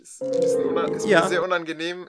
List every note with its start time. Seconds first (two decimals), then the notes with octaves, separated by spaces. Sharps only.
0.21 C#3 C5
0.32 B4
0.38 F3 A#4
0.54 C4 A4
0.64 G#4
0.70 G#3
0.75 A4
0.86 D#3 A4
1.03 F#3
1.19 D4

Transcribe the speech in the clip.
Ist ein bisschen una ist Ja. mir sehr unangenehm.